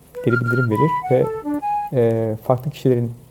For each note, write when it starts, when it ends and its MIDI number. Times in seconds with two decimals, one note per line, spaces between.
0.14 0.25 71
0.30 0.38 89
0.43 0.65 89
0.71 1.01 83
1.02 1.19 78
1.21 1.42 69
1.43 1.58 62
1.61 1.85 80